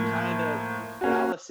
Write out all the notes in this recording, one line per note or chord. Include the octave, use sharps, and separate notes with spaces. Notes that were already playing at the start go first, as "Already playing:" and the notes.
Already playing: A2 F3 A#3
A#3 C#4 F#4